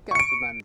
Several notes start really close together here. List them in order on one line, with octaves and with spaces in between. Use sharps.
C#6 C#7 D7